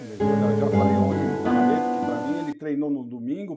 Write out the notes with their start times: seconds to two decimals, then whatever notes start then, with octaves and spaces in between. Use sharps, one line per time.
0.20 A2 D3 G#3 C#4 G#4
0.71 G2 G3 G#3 F5 G#5
1.10 D3 C#4 E4 F#4
1.45 B3 D4 E4 F4 A#4 C5
2.02 D4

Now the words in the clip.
mesmo. Eu já falei ontem no Tá na Mesa que para mim ele treinou no domingo